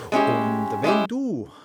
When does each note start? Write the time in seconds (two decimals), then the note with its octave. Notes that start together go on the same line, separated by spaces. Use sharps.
0.12 G#3 C#4 E4 G4
0.84 G#3 C#4 E4 G4